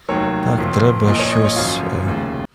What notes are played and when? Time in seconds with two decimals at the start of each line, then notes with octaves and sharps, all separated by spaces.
0.09 F1 D#2 D#3 F#3 C#5
0.58 F#1 F2 F3
1.07 A#1 A#2 F3 D#5
1.19 C#5
1.32 D#5
1.44 C#5
1.56 G#1 F#2 F3 F4
2.06 F1 D#2 C#3